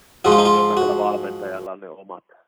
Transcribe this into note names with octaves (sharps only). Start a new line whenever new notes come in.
G#2 F3 G#3 F#4
F4
D#4
F4
F#4